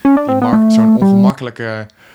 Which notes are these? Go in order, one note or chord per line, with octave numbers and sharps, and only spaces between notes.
C#4
D4
C4
B3
A3
G3